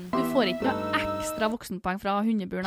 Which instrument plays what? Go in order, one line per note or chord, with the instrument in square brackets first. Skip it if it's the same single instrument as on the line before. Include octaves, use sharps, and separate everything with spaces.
[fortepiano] E3 G4 C6 [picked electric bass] B3 [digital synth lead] E5
[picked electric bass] G2 [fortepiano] A3 B4 A5 [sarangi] D#4 [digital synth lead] E6